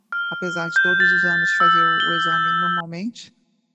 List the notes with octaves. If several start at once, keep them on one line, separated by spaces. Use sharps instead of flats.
F6
G6
A6
E6
G7
G6